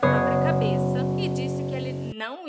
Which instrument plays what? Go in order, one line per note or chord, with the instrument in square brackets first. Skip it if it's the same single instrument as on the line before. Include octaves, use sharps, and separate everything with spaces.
[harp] F#1 B3 C#5 D#6 C7